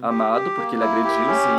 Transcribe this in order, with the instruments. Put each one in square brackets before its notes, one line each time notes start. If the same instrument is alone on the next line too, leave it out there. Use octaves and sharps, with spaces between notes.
[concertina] G4
G4
A#3
E4
G4
C#4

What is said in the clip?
amado, porque ele agrediu, Sim.